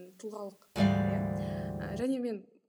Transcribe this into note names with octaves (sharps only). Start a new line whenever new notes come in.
D2 G#2 E3 G3 D5 F5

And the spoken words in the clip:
тұлғалық иә. Ә, және мен